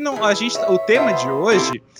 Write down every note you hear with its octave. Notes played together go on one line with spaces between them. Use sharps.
E3 G#4
C#5 E5
A3 B3 F4 C5 D#5 E5
C4 E4 F4 G4 A4